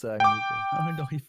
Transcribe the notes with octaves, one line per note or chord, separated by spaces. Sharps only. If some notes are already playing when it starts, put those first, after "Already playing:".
G5 D6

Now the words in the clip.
sagen, Nico. Oh, doch, ich